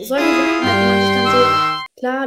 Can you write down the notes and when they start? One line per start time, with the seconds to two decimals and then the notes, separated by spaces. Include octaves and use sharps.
0.17 E4 F4 G#4 D#6
0.63 G2 G4 G5 C6
1.26 D#3 E6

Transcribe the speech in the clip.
mhm. solche Sachen halt, wo man sich dann so, klar,